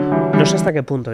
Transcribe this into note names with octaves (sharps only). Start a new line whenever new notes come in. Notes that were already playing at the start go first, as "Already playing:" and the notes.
Already playing: D3 F#3
E3 G3
E3 G3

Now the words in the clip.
No sé hasta qué punto.